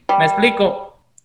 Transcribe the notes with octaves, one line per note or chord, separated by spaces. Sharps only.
G3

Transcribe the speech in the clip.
me explico,